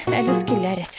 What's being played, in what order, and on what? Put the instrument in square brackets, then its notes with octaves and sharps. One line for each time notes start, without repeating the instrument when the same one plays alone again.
[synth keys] A#2 [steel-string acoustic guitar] F#4
[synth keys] F#3 A#3 F4 G#4
[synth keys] A#2 [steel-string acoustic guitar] G#4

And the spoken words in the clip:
eller skulle jeg rett